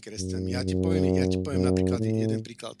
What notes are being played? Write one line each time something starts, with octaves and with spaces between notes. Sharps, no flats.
F#2
F#2
F#2
A2